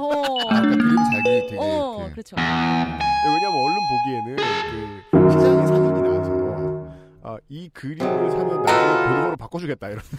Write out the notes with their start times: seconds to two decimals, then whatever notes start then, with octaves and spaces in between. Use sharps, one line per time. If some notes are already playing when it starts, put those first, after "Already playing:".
0.36 F#7
0.51 A3
0.64 D4
0.80 A#3
0.97 G#5
1.12 E7
1.25 B4
2.37 E2
3.01 G#5
4.38 G#4 A5
5.13 F#2 D#3
8.00 C3 D#3 F#3 G#4
8.67 E3 B3 D#4 F4 A4 A#5